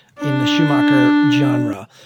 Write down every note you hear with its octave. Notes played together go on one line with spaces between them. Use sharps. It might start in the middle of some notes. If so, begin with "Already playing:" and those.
D4